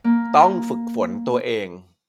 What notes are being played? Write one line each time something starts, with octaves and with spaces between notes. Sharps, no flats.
A#3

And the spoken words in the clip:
ต้องฝึกฝนตัวเอง